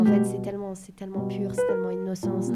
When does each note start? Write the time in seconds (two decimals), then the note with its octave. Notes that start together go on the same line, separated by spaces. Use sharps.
0.05 B2 G3 G4
1.15 B2 G3
1.58 B4
1.69 A#4
2.23 A#2 G3